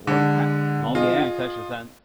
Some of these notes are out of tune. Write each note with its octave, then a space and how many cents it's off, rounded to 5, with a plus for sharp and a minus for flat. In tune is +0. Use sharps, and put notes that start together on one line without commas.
D3 +0 G#3 -35
F4 +20 G#4 +0 D#5 -20